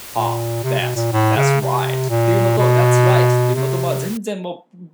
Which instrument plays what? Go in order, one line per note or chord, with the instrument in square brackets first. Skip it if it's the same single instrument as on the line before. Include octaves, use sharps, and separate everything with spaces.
[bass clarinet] A#2
C3
B2
A#2
A2
C#3
C3
A#2
B2
C3